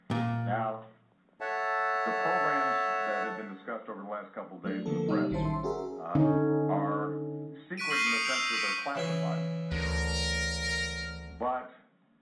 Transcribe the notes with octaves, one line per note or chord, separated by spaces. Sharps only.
A#2
A4 C#5 E5 F#5 A5
F#3 A3 D4
D3 F3 A#3 B3 A4
C3 F#3 G3 D#4
A1 D#3 C#4 E4 C5 A5
E5 C6
C#4 F#4 G#4 A#4 E5
D3 C#4 D#4
C#6 F#6 B6 D7 D#7
F6 G6 A#6 C7 D#7 F#7
D#6 C#7 D7
E6 F6 G6 C7 D7 F7
C#6 B6 C#7 D7
C#3 E3 E4
D2 A#4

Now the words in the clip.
Now, the programs that have been discussed over the last couple of days in the press uh, are secret in the sense that they're classified, but